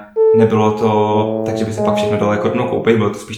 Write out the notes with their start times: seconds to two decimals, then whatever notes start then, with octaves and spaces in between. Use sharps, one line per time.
0.17 A4
0.55 G#4
1.11 A2
1.78 G#3
2.20 F3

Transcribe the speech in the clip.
nebylo to tak, že by se pak všechno dalo jako rovnou koupit, bylo to spíš